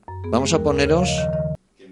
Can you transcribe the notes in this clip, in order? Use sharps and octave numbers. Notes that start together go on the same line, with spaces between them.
F#2
B3 G#4
G#3 G#4
D#2 A#4
D#2 A#4
C#3 C#5
F3 F5
D#5
D#3 D#5
D#3 D#5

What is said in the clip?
Vamos a poneros